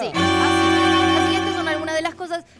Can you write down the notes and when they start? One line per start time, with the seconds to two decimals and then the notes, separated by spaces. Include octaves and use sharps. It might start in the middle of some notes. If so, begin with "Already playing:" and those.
0.12 F#2 E4 F#4 D5 G5